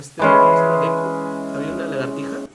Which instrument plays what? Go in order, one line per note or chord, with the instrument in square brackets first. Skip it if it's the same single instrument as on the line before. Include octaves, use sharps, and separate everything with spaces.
[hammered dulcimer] E3 G#3 C#4